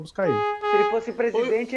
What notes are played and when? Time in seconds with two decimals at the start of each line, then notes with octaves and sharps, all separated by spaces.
0.26 G#4
0.62 G#4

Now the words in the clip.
buscar ele. Se ele fosse presidente,